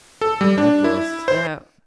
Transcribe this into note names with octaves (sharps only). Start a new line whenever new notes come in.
A4
G3
D4
E4
C5